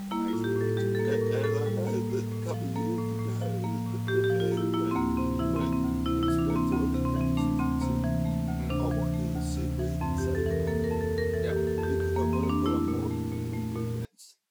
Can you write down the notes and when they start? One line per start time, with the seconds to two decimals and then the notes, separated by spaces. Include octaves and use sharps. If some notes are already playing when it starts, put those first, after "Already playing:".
Already playing: G3
0.11 A#3 E4
0.28 F4
0.33 A2
0.44 G4
0.56 A2 A4
0.77 G3 G4
0.95 A4
0.99 A#3
1.05 A4
1.11 A#4
1.21 A2
1.27 A#4
1.44 A2 A4
1.66 G3
1.87 A#3
2.10 A2
2.32 A2
2.54 F3
2.76 A#3 A4
2.98 A2
3.19 A2
3.42 F3
3.64 A#3
3.86 A2
4.07 A2 G4
4.24 G4
4.30 F3
4.40 F4
4.52 A#3
4.57 E4
4.74 A#3 E4
4.91 C4
4.95 D2 A#3
5.17 C3 C4
5.39 E3 E4
5.56 C4
5.61 A#3
5.73 C4
5.83 D2
6.06 C3 E4
6.23 E4
6.28 E3
6.39 D4
6.50 A#3
6.56 C4
6.72 D2 C4
6.94 C3
7.05 C4
7.16 E3
7.21 C4
7.37 A3 D4
7.59 D2 C4
7.82 C3 A#3
8.04 E3
8.26 A3
8.48 D2
8.69 C3 D4
8.91 E3
9.14 A3
9.35 D2
9.57 C3
9.79 E3
10.01 F2 C4
10.18 G4
10.24 F2
10.35 A4
10.46 E3 A#4
10.67 A#3 A4
10.84 A#4
10.90 F2
11.01 A4
11.11 F2
11.18 A#4
11.34 E3 A4
11.50 G4
11.56 A#3
11.67 A4
11.78 F2 G4
11.99 F2 G4
12.16 A#3
12.22 E3
12.33 C4
12.43 A#3
12.49 D4
12.66 A3 E4
12.88 A#2
13.10 A3
13.32 A#2
13.54 A3
13.76 A#2